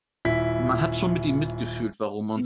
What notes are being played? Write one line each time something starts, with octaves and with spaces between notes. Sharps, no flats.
D#1 E4 B6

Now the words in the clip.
man hat schon mit ihm mitgefühlt, warum und Mhm.